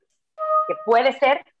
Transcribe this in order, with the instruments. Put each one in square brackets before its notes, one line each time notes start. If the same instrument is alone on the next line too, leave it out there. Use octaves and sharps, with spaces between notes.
[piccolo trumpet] D#5